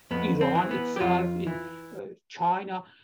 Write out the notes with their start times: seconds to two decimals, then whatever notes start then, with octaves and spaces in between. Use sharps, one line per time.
0.11 F2 B3
0.41 C4
0.55 E3
0.71 B3
0.96 G4
1.01 F2 F4
1.47 E3